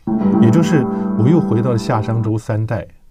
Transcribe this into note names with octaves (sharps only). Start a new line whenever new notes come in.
A2
G2
A2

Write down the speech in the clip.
也就是我又回到了夏商周三代。